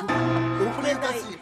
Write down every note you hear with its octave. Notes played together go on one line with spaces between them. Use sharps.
A#1 B2 E4 C5 G#5 A6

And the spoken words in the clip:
奥ゆかしい。